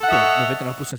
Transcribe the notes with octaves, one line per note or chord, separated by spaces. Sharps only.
A4 C#5 D#5 E5 F#5